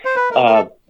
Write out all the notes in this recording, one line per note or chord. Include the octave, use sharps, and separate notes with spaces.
C5
B4
A#4
A#4
A4